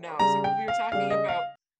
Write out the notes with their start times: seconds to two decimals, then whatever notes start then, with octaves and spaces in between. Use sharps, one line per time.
0.19 C#3 G3 A#5
0.44 G5
0.68 F5
0.92 C#3 G3 F5
1.10 D#5
1.28 F5